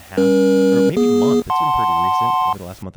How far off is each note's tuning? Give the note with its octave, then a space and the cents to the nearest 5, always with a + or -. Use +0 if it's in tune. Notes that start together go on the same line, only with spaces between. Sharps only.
G3 +0 C#4 +0 A#4 +40
B3 -45 G#4 +0
F#5 +0 A5 +0 C6 +0